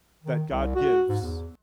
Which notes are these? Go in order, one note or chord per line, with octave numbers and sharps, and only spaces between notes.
D#3
C2
F#4
G#2
E2